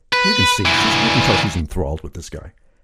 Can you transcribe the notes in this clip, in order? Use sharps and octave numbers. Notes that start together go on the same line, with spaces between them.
B4
D2 E3